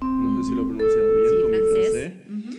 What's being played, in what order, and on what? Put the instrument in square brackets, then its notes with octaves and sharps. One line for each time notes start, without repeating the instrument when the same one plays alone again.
[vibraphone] C4
A4